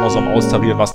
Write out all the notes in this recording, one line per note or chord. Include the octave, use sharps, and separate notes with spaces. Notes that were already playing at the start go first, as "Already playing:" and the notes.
Already playing: F#4 A#4
C2
A#2 G#3 C#4
G#1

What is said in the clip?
noch so am Austarieren, was